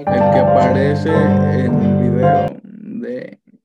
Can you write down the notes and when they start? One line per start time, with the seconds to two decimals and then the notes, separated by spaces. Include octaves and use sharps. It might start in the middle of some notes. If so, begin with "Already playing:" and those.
0.07 G2 D3 D5 G5
0.20 F5 A5
0.34 D5 G5
0.47 C5 F5
0.61 G2 D3 C5
1.08 A4
1.15 G2 D3 C5
1.69 G2 D3
2.23 D3 C5 F5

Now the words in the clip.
El que aparece en el video de